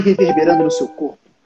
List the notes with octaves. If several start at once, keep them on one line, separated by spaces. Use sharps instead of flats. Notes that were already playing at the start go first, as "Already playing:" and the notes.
B4
G5
D#4
G5
B4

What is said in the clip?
reverberando no seu corpo,